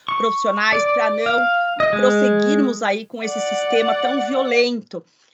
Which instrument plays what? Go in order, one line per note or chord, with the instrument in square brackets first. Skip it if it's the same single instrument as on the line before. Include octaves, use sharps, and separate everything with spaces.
[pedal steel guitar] C#6
D5
F5
D#5
G#3
[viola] D5 F#5